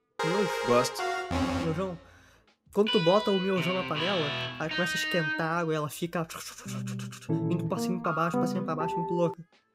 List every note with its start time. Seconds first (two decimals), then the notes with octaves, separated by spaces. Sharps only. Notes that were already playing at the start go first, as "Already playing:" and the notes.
0.19 G#4 A#4 C5
0.99 F#4 F5
1.31 F2 C4 C#4
2.88 B4
3.58 C3
3.96 B2 E4
4.71 D#4
6.66 B2 G3
7.29 A#2 D#3 E3 C#4 E4 A4
7.77 A#3
8.04 C#6 D#6 F6
8.33 C#3 G3 B3
8.80 G4 A5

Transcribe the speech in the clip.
Miojo? Gosto. Miojão? Quando tu bota o miojão na panela, aí começa a esquentar a água e ela fica indo pra cima e pra baixo, pra cima e pra baixo, muito louca.